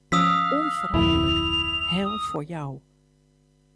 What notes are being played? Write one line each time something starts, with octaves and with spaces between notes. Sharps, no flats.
F3 C#4 F5 D#6 E6 B6
D1 F2 E4 F7
D#6